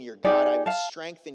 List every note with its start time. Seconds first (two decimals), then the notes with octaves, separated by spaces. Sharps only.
0.25 D#4 G4 G#4 D5
0.66 F5 A5